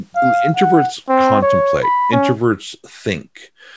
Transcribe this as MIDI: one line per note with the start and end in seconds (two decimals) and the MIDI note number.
0.16 0.50 77
0.56 0.88 78
1.09 1.40 60
1.42 1.77 73
1.83 2.08 83
2.12 2.32 61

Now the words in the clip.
introverts contemplate, introverts think.